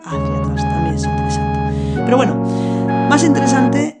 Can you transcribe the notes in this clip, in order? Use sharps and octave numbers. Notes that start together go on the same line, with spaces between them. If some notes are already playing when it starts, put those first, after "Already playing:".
D#2 C#3 G#3 C#5
G#5
G#5
A#2 F#3 A#3 C#4 F#5
G#5
G#5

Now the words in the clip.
hacia atrás también es interesante. Pero bueno, más interesante